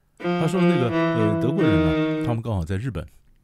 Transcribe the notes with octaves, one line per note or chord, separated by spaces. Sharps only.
F3
F3
E3
D#3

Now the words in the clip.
他说那个呃德国人呢，他们刚好在日本，